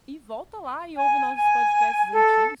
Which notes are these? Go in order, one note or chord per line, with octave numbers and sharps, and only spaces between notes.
G#5
G#5
A4